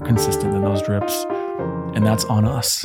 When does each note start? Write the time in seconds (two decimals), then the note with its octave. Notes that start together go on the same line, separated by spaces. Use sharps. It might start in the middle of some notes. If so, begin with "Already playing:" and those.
Already playing: D#2 D3
0.16 G4 A4
0.45 G4 A4
0.62 D4
0.74 D#4
1.01 D#4 F4
1.30 F4 G4
1.58 F2 C#3 E3 A#4 C5
2.02 A#4 C5
2.35 C5
2.44 B4 C#5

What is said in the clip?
consistent than those drips. And that's on us.